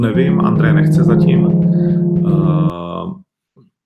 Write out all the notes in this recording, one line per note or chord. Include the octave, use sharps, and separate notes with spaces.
C4
F3
G#3
G#3
D#3
D#3
D#3
F3
G#3
F3
G#3
F3
F3
F3
F3
D#3
D#3